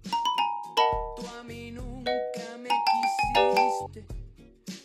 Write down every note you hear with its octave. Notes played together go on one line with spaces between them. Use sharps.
A#5
B5
G#5 A#5
A#4 D#5 F#5 A5 B5
B4 D#5 F#5
G#5 A#5
G5 A5
G5
G#5
G4 B4 D5 F5 G#5 A#5
G5 A5